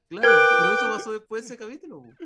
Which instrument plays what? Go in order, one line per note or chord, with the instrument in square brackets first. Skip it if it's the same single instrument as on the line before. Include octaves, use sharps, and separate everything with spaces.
[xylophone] A#4 G#6 [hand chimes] B4 F#6 [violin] G5 D6